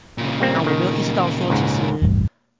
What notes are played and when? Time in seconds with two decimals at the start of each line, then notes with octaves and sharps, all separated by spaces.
0.18 A#2 C#3
0.40 G3 A#3 C4
0.67 D#3
1.50 C#2 G#2
2.02 E1 A1 G2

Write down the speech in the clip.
对，那我没有意识到说，其实